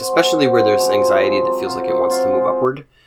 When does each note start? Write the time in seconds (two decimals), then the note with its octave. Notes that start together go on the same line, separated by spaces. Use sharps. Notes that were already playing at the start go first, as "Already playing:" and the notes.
Already playing: C4 F#4
0.12 G#3
0.35 C4 F#4
0.56 C#3
0.79 F3 G#3 C4
1.00 C#3
1.22 F3 G#3 C4
1.44 F#3
1.66 C4 F4
1.88 F#3
2.10 C4 F4
2.32 G#3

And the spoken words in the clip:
especially where there's anxiety that feels like it wants to move upward.